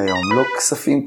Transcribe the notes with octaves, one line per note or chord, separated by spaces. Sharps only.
B5
A#5
D#6
B4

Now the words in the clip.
היום, לא כספים